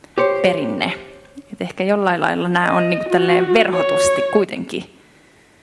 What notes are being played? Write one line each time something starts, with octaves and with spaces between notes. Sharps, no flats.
G4 C5 C#5
D#5
F#4
C#5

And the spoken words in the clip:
perinne. Et ehkä jollain lailla nämä on niin kuin verhotusti kuitenkin